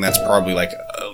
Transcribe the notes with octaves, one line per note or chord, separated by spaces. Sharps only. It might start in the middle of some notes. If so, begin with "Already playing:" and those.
E5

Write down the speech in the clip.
that's probably like uh,